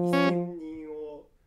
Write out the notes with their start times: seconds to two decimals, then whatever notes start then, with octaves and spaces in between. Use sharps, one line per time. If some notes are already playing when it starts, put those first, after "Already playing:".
Already playing: F3
0.13 C#4